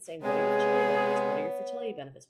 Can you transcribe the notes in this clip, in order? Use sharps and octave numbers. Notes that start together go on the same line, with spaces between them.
C3 G#3 B3 G#4 C#5